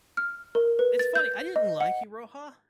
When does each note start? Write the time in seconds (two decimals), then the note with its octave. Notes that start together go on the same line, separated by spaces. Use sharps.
0.17 F6
0.55 A#4
0.79 B4
0.99 A6
1.15 G6
1.56 D#5
1.80 F#5